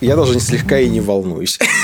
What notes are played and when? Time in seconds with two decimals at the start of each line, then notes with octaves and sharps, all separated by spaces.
0.06 F2 G#2 C3
0.48 A#2 D3 E3
0.63 C#2 G3
0.82 B1 D#3 F3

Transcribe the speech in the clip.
Я даже не слегка и не волнуюсь.